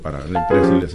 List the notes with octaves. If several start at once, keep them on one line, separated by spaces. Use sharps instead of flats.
F5 A5
C#4 F4 G#4 B4
F3 C#4 G4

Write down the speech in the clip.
para la empresa y las